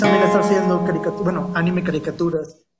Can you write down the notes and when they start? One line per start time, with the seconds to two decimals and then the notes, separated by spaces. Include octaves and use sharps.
0.04 G#3 F4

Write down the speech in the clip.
también está haciendo caricaturas, bueno, anime caricaturas.